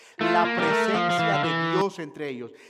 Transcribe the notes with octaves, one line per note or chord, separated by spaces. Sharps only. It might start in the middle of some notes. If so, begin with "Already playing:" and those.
A3 F4
A#3
G3 A#4
A3
F3 F5
F3
E3
D3
E3